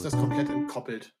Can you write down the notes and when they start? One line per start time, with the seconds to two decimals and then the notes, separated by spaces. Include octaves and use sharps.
0.12 B2 D4
0.31 D4
0.49 D4